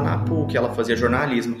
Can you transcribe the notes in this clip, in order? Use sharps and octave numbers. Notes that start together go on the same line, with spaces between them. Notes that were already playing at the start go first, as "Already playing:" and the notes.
Already playing: G#2 B2 B3
F2 A2 C#3 A3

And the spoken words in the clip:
na PUC, ela fazia jornalismo,